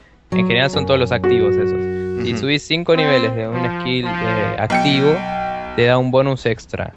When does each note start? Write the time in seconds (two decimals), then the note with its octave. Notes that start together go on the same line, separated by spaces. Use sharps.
0.32 F#3
0.73 F#2
1.24 F#4
2.95 C4
3.52 F3
4.03 F3
4.70 B1 G5 C#7